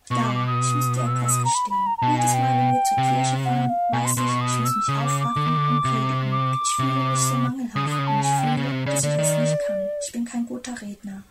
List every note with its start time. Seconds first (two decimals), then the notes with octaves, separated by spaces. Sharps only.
0.11 B2 C#6
0.23 D6
0.35 D6
0.47 D#6
0.97 D#6
1.06 E6
1.25 E6
1.31 D#6
1.45 A#5
1.55 B5
1.70 B5
1.86 A#5
1.98 A#5
2.02 B2 A5
2.18 G#5
2.34 G5
2.98 C3
3.45 F#5
3.70 F5
3.93 B2 G#5
4.05 C6
4.17 B2 C6
4.29 C#6
4.41 D#6
4.65 E6
4.88 C#3 D#6
5.04 D6
5.20 D6
5.36 D3
5.47 D#3
5.57 D3
5.85 C3
6.32 D6
6.79 C3
7.75 C#3 D#6
7.87 D3 D#6
7.98 C#3
8.07 A5
8.23 G#5
8.39 D3 G5
8.57 C#3
8.71 C3
8.86 C#3 D5
9.03 D3 D5
9.18 D#3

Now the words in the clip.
Da, ich muss dir etwas gestehen. Jedes Mal, wenn wir zur Kirche fahren, weiß ich, ich muss mich aufraffen und predigen. Ich fühle mich so mangelhaft und ich fühle, dass ich es nicht kann. Ich bin kein guter Redner.